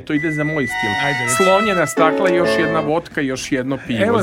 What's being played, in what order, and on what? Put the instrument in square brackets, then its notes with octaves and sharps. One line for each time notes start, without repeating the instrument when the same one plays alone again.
[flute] B6
[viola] F#5 A#5
E5
[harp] C#4 F#4 A4 [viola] D#4
[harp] A2 [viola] C5 [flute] A6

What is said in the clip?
to ide za moj stil, Ajde, slonjena stakla, još jedna vodka, još jedno pivo, Evo